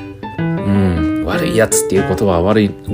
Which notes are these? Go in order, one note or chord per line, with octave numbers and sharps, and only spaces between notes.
A5
E3
G3
B3
D#4
F3
A4
C#3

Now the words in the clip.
うん、悪いやつっていう言葉は悪い